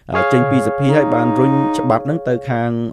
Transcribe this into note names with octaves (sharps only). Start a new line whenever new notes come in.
G#4 C#5 F5
D#4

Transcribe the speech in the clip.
ចេញពីសភាឲ្យបានរុញច្បាប់ហ្នឹងទៅខាង